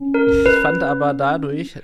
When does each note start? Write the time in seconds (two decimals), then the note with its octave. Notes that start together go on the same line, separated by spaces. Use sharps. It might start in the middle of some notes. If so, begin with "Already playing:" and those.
Already playing: C#4
0.14 A#4
0.46 B4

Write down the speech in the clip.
ich fand aber dadurch,